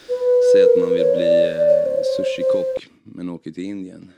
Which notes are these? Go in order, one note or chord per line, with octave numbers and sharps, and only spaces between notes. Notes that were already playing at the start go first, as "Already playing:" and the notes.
B4
A#4
B4
C#5
D5
C#5
C5
C5
C5